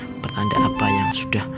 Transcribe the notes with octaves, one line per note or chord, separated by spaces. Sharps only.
C6
A5